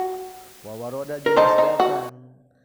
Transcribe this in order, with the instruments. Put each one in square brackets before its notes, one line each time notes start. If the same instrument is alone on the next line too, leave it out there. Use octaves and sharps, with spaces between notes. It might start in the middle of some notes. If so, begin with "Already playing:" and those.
Already playing: [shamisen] F#4
[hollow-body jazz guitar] A#4
[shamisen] D#4 [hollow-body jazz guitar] A4 C5
[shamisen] D#4
F#4